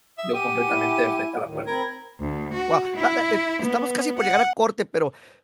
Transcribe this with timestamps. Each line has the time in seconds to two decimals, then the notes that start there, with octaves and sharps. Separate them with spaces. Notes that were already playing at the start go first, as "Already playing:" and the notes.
0.18 E5 D#6
0.34 G4 F#5 G#5 D6 D#7
0.67 E4
1.43 D2 A2 D#3
1.67 C4 A#4 B5 G#6
2.20 D2
2.54 F#4
2.96 E4
3.63 B3
4.19 F#5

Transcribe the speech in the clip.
yo completamente enfrente a la puerta. Wow, estamos casi por llegar a corte, pero